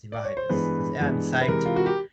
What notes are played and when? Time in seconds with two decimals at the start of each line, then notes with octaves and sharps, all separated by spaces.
0.12 D5
0.25 C#5
0.37 C5
0.49 G2 E3 G#3 B3 B4
0.99 G2 E3 G#3 B3
1.41 B4
1.48 C3 E3 G#3 A#4
1.66 F4
1.76 F#4
1.86 G4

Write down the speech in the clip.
die Wahrheit ist, dass er einem zeigt,